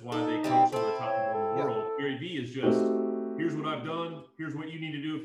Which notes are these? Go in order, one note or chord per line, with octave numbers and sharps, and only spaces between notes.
D#4 A4
G3 C4 E4
C4 E4 A4
C#5
A4
A3 C4 D#4 F#4 G4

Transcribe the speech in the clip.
why they coach some of the top people in the world. Yep. Gary Vee is just, here's what I've done. Here's what you need to do if